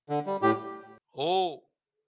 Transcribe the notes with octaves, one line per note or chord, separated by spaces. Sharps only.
D3
G3
A2 G4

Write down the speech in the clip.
Oh,